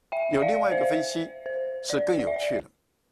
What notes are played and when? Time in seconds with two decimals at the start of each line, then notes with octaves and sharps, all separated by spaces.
0.12 E5 G5
0.42 D5 F5
0.71 C5 E5
1.46 C5
1.90 D5
2.19 D5
2.27 E5
2.36 D5